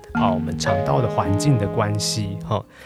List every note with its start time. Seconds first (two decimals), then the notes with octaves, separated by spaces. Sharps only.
0.15 D#3 A#3 A5
0.66 G#3 C#5 F5
1.25 E3 D4